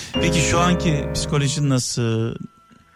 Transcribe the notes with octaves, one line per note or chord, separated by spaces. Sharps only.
C#2 C4 F7
D#3 D5